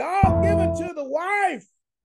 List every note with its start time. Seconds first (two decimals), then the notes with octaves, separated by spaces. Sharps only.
0.23 F2 F3 A3 E4